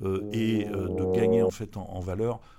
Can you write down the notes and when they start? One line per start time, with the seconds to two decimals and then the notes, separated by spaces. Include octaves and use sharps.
0.15 G#2
0.49 G#2
0.84 F#2